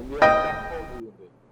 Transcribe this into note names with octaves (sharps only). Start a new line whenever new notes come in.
D#5 G5